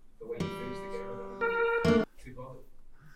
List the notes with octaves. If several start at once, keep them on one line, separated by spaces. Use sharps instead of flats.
G3
A#4
A3 A#3 D4